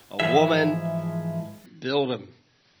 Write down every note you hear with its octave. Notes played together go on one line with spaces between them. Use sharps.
G#2 E3 F3 G#4 E5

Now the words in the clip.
A woman, build him